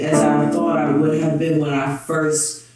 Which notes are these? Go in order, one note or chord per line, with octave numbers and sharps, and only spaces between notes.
A3 A#3 D4 E4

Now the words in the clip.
as I thought I would have been when I first